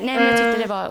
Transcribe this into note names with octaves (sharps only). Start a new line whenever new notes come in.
A#3